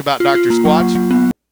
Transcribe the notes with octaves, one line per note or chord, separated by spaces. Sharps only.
F4
F4
A#3
F#3
F#3
F#3
B3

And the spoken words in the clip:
about Dr. Squatch.